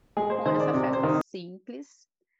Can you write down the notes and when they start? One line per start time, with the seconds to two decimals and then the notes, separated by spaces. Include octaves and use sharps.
0.17 G#3 G#4
0.30 C5
0.45 D#3 C5
0.60 D5
0.74 C3 D5
0.93 C5
1.03 D#3